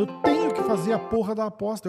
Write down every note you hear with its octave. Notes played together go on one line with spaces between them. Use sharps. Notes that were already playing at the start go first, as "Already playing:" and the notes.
Already playing: C4
F3
F4 A4
F3
C4 G4
F3
F4